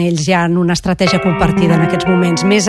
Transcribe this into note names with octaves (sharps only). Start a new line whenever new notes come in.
G4 C#5 E5
G3 A#5 D6
G3
F4 F#4 C5
A#4
B3 C#5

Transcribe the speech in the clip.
ells ja en una estratègia compartida en aquests moments, més